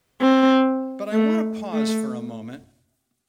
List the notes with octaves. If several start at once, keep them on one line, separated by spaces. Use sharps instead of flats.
C4
A3
A3